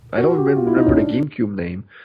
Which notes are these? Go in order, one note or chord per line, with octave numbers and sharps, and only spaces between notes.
F#4
G4
F4
E4
D#4
C#4
D4